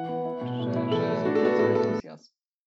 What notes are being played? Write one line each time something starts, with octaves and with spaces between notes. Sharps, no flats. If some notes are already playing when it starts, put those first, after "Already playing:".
Already playing: E3 F#5
B3
E4
B2
A2
E4
E3 A4
A3
D4 F#4
A4
B3 F#4
A2 A4
A2 A4